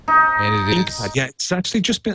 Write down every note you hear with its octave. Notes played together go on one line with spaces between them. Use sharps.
D#4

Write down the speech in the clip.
And it is. InkPad, yeah, it's actually just been.